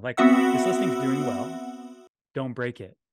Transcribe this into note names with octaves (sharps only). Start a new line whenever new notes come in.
B3 C4 F#4 E5 F#5 E6